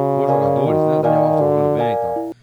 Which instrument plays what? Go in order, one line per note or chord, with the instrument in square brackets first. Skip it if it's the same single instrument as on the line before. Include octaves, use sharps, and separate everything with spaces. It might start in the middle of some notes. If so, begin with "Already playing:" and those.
Already playing: [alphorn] C#3 [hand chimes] F#4
[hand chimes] A#4 D5 F5 G#5
[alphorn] D#3 [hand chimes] F#4
[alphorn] D#3 [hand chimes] A#4 D5 F5 G#5
[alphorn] D3 [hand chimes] F#4
[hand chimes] A#4 D5 F5 G#5
E4